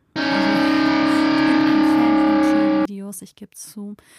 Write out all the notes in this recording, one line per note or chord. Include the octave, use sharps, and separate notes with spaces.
C#4 D#4